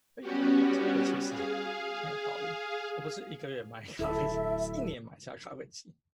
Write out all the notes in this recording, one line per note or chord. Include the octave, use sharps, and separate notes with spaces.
G3 B3 C#4 F#4 G4
G#4 F5
D1 E4 A4 E5